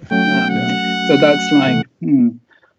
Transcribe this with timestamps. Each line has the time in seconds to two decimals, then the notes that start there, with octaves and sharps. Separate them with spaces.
0.11 F#3 A3 C#4 F#4 G5
0.50 F#5
1.66 C3 E3 A3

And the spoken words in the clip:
Yeah. yeah. So that's like, hmm.